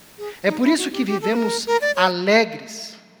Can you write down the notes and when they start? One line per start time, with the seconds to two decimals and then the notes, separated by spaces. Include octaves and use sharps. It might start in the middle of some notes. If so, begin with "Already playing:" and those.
0.18 G#4
0.47 D#4
0.63 E4
0.78 F#4
0.92 G4
1.07 G4
1.22 A4
1.32 B4
1.36 A#4
1.66 A#4
1.81 D5
1.96 C#5